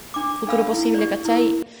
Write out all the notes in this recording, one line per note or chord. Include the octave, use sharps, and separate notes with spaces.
D4 D6
D4 A4 F5 B5 E6
E4
G4 D5
E4 A#4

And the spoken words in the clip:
futuro posible, ¿cachai?